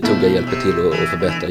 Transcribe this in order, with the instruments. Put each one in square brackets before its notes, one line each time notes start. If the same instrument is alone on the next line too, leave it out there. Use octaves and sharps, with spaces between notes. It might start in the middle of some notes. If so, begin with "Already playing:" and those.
[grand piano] B2 A3 E4 [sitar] F3
[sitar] C3
E3
D3
E3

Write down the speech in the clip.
tugga hjälper till att, att förbättra